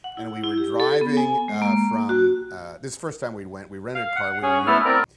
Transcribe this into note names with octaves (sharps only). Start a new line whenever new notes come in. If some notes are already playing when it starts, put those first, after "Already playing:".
F#5
E4
E4
G4
A4
B3
G#5
G#3
A#3
F#4
F5
F#5
C#4 G#4
A3 B3 E4 A4 F6
C4 A#4 D5